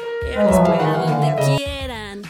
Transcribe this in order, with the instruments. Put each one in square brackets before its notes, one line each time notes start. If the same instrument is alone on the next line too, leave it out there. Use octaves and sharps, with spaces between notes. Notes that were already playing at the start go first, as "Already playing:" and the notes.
Already playing: [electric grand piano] A#4
[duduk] G#3 [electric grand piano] B4
[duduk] F#3
[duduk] F3 [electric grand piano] E5
[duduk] E3 [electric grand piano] F5
[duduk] D#3 [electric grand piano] F#5
[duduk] E3 [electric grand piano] F5
[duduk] D3
[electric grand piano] E5
[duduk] C#3 [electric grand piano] D#5